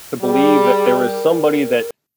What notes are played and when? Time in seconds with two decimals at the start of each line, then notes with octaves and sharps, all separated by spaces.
0.21 G3 G#4
0.99 A#4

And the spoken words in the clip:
to believe that there was somebody that